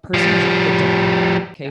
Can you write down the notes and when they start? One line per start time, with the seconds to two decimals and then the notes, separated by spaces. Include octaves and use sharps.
0.14 F3 G3